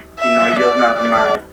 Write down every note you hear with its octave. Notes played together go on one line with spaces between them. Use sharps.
E5
D5
D5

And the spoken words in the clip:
sino ellos nada más